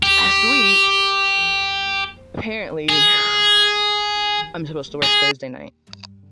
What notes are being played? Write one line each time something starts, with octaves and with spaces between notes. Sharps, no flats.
G4
G#4
G#4